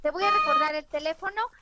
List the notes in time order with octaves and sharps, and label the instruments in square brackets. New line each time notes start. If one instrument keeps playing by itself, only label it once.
[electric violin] D#5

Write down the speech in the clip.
Te voy a recordar el teléfono,